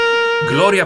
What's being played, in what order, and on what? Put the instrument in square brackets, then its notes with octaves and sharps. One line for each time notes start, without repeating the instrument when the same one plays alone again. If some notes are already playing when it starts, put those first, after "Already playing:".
Already playing: [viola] A#4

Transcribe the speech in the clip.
Gloria